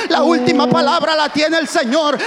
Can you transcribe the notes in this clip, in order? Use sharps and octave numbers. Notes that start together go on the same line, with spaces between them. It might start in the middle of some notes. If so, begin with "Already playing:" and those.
B3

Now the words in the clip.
La última palabra la tiene el Señor.